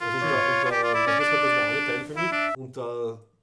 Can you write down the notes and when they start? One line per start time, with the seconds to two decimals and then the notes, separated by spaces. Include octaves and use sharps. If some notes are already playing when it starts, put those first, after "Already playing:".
Already playing: F4
0.22 C#5
0.65 F4
0.71 G4 D5
0.83 F4
0.94 E4
1.07 C#4
1.20 D4
2.16 E4 E5
2.32 D4